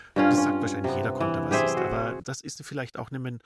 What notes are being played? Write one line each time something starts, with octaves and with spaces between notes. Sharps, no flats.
G2 C#4 F4
C#4
C3 B3
E3
G4 G#4 C5 E5
F#4